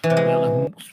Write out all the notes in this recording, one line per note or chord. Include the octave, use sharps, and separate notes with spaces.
E3
C3
G#3